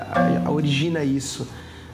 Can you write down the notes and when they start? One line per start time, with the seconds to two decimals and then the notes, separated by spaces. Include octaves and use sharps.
0.14 F3 B3 C5 C#5 F5 D6